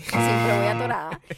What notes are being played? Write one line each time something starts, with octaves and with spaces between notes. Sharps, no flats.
A#2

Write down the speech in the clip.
siempre voy atorada